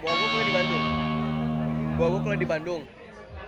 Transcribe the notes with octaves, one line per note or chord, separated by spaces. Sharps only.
D#2 C#5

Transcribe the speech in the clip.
Bokap gue kuliah di Bandung. Bokap gue kuliah di Bandung.